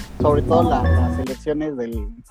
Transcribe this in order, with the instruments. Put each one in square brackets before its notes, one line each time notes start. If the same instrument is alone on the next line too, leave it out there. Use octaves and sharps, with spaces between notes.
[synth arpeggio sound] F#2 B2
G#2 B3
E2 C#5 A6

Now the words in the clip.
sobre todo las elecciones del,